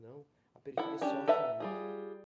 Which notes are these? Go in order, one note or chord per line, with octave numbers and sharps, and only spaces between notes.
E4 A4 F#5
C#4 D4 G4
A4 B4 E5 F#5 A#5
G3 F4 G#4